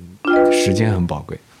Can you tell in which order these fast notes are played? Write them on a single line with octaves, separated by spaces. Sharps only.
D4 F4 G5 D#5 B4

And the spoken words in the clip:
时间很宝贵。